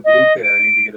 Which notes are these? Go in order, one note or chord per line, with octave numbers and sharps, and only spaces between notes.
D#5
D7